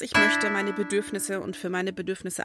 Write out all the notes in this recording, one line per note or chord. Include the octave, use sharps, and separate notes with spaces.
D4 E4 E5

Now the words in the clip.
ich möchte, meine Bedürfnisse und für meine Bedürfnisse